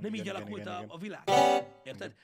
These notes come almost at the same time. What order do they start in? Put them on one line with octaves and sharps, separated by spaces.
G3 B3 C#4